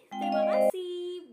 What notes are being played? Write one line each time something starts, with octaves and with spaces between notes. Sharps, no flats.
G#3 C4 F4 G5
F5
D#5
D5
C5